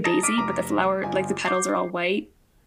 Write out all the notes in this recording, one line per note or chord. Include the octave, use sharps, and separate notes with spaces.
A5 A#5 D#6 A6 A#6 E7
D6 F6 B6 D7 D#7
F1 A#5 D6
G1 F4 G#5
D6 G6 C7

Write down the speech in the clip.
daisy, but the flower like the petals are all white.